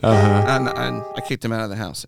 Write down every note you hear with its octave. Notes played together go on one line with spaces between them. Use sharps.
G4 G#4 D#5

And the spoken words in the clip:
Uh-huh. and, and I kicked him out of the house.